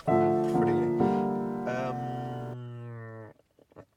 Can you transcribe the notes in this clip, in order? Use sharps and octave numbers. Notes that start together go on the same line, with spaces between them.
D3 F3 A3 E5
D3 F3 A#3
D3 G3 A#3